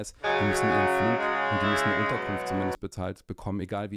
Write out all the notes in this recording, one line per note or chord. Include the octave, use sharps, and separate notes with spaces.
C#3 F#3 G#3
G#3
C#3 G#3
E4
B2 F#3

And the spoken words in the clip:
ist, die müssen ihren Flug und die müssen eine Unterkunft zumindest bezahlt bekommen, egal wie